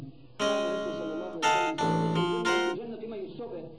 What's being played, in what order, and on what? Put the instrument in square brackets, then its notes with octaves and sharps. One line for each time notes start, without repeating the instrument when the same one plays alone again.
[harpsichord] G#3 C#4 D#5
A4 D#5 F5 F#5 G#5 A5
A1 D4
F3
F4 A#4 C5 F#5